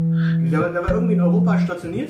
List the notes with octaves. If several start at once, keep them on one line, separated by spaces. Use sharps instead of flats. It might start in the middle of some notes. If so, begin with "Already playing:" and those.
Already playing: E3
F3